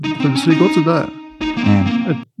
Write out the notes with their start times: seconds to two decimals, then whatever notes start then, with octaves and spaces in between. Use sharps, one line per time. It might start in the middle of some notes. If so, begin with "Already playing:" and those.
0.04 D#4
0.20 C4
0.35 C#4
0.50 D#4
1.41 D#4
1.57 A#3
1.64 C4
1.86 A#3